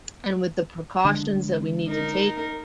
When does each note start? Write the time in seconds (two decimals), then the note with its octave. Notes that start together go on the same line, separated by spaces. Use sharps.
1.05 D3 G#3 D4
1.88 D#4 A#4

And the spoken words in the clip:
and with the precautions that we need to take.